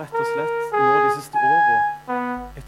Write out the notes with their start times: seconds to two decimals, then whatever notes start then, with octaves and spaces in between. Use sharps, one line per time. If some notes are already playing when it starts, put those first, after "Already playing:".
0.14 A#4
0.73 G#4
1.35 G#5
2.08 B3